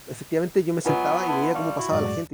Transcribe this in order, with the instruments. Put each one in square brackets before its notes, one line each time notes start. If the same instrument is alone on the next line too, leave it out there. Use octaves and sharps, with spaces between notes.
[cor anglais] F#3 [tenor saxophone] B3 [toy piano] F4 B4 D#5 [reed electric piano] G#5
[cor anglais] E4 [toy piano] A5 C6
[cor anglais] G3 [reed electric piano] D5 F5 C#6
[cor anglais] E4 [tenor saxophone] F#4
[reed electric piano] F#2 A2 G#3 [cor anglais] D5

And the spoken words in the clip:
efectivamente, yo me sentaba y veía cómo pasaba la gente